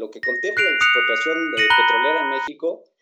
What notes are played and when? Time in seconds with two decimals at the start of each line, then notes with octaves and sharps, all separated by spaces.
0.23 A#6
0.57 F#6 C7 D7 F7
0.81 D#6 F#6 C#7 F7
1.57 A#6 C#7 D#7 F#7
1.70 A#5 B5 F#6 G7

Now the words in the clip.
lo que contempla la expropiación de petrolera en México,